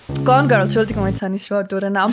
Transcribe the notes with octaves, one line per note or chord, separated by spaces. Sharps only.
C#2
A1